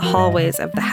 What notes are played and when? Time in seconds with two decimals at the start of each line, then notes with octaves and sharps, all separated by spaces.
0.02 F3 F#4 A#4 G5
0.16 G2 F#4 G4 D#5
0.38 C#3
0.54 D5
0.74 G#3 B3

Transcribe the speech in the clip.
hallways of the